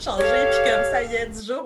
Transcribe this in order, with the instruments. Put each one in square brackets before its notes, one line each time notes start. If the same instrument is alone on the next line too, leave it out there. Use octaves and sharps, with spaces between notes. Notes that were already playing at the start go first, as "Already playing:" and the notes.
[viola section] G4 A4 F5 [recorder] C#5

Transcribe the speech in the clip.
changer, puis comme ça y est, du jour